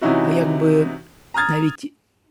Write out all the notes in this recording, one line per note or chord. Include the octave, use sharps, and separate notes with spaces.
C3 E3 C#4 D#4 E4 F#4
A#5 D#6 F6 G#6 A6